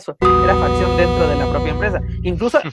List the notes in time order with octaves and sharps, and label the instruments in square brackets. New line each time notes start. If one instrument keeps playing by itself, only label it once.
[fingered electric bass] A#1 E2 G3 [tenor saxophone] B3 [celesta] F#4 D#6